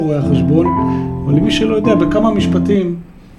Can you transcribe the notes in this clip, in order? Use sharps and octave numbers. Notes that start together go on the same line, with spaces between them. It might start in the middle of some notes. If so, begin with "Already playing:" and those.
Already playing: G5
F2 E3
B5
F2 C3 F3 A5
G2 E3
G2 E3 C6
F2 E3